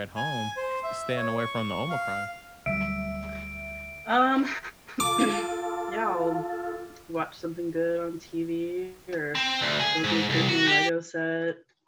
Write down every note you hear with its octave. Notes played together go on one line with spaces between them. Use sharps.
G#5
C5
E5
C#5
C#6
F5
D2 F#3 G3 E5 D7
F4 A4 D6
C4
D2
G#4
G#2
C2
F#4
G4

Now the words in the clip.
at home, staying away from the Omicron? Um, yeah, I'll watch something good on TV or build the occasional Lego set.